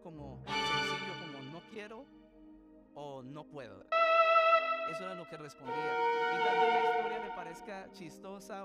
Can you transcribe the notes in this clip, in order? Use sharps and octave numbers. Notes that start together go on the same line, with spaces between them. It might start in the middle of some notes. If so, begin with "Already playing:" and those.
C2
C#3 G3 A4 D6 F#6
E5
A#4 F#5